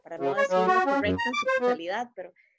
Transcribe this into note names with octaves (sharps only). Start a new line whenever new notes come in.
C#3
C#5
F#3
F#4
C#4
F#2
A#5
D6
C5
B3